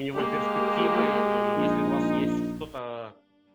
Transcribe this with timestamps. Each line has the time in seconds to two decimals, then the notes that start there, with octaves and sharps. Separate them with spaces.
0.14 G#3 A#3 G4
1.57 A#1 D#4